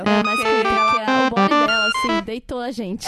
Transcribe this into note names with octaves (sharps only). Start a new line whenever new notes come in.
G#3
D#6
A4
G4
D6
C4
G3
D4
F6
C6
E4